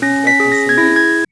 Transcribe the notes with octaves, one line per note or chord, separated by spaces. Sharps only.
C#4 A#6
B6
G#4
A#6
G#6
E4 A#6
G#6